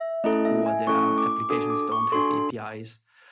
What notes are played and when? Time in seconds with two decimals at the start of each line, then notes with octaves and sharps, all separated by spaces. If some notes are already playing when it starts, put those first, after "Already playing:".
Already playing: E5
0.24 A3 C#4 E4 A4 D#5
0.45 E5
0.66 G#5
0.87 A3 C#4 E4 A4 C#6
1.18 D6
1.50 D4 F#4 A4 D#6
1.70 D6
1.92 C#6
2.12 D4 F#4 A4 C6